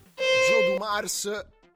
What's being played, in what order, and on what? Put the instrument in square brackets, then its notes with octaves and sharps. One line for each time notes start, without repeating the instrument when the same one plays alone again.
[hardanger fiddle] C5